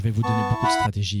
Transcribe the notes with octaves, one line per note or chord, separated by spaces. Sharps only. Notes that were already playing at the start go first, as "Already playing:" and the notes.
B3 A5 C#6
E4
F#5 B5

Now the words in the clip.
vais vous donner beaucoup de stratégies,